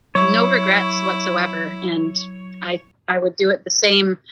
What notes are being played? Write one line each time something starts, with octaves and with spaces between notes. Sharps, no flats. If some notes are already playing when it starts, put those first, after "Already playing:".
F#3 E4 C#5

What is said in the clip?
no regrets whatsoever. And I I would do it the same.